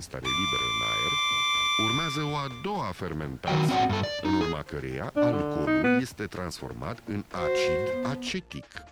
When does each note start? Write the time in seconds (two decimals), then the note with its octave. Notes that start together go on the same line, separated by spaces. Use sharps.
0.25 C6 D6
3.48 D#3 F3 F#3 G5
3.69 C4 C#4 F#4 C#5 D5 F#5
3.89 G2 A4
4.03 D5
4.25 D#4
4.41 G#4
5.16 D4
5.33 D3
5.67 D#4
5.84 B3
7.37 F#4 C5
7.93 B3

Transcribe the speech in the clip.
stare liberă în aer, urmează o a doua fermentație, în urma căreia alcoolul este transformat în acid acetic,